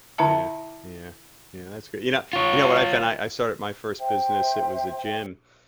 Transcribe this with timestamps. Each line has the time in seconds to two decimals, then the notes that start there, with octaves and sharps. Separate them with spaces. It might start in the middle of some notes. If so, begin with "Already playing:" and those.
0.18 D3 E4 E5 A5
2.33 F4 C#5
3.99 C5 E5 G5